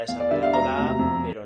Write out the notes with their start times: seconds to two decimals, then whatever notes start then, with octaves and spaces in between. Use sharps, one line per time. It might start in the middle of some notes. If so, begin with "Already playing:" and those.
0.08 E2 F5
0.20 D5
0.31 D3 G3 E5
0.42 F5
0.53 E1 A#5
0.76 D2 C3
0.99 F2